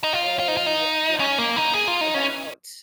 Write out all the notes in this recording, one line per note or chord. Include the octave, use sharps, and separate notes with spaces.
D#4
F4
F4
D#4
F4
D#4
C#4
A#3
D#4
G#4
F4
D#4
C#4